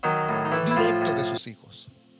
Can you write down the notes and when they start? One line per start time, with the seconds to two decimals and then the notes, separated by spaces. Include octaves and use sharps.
0.03 D#3 F#3 D#4
0.29 A2
0.45 D#4
0.52 E3 A3 E4
0.71 E4
0.76 A2 F3 F4
1.01 A2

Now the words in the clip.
directos de sus hijos.